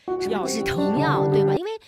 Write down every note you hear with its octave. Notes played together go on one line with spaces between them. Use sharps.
F#4
G3
C4
G3
D4
D3
G3
G4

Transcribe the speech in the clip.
什么止疼药，对吧？因为